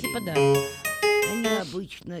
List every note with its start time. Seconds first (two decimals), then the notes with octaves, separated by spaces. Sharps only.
0.04 C6
0.36 C#3
0.55 C#5
0.85 D#5
1.03 G#4
1.22 C5
1.44 A3